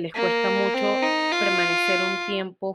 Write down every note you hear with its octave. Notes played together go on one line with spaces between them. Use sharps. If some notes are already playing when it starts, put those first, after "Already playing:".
A#3
C4
D#4
F4